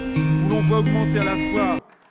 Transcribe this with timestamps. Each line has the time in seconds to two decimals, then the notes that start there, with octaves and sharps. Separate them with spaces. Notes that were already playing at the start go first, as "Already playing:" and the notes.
Already playing: C4 A#4
0.16 D#3
0.51 D#3
0.86 C4
1.22 D#4
1.57 C4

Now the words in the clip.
où l'on voit augmenter à la fois